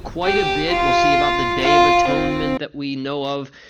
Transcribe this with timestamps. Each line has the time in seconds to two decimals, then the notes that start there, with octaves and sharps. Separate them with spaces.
0.25 G4
0.70 F4
1.61 F4
2.07 C4